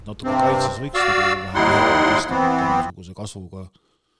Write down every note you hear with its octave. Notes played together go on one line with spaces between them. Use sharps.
G2 C3 C4
F#4 D5 F5 E6
D#2 G3 D#4 E4 F#5 C6
E3 B3 C4